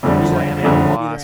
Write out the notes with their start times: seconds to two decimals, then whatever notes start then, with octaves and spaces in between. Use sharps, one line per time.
0.03 F#1 F2 D3 G3
0.63 F#1 F2 D3 G3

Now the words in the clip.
Never Either saw Ant Man and the Wasp.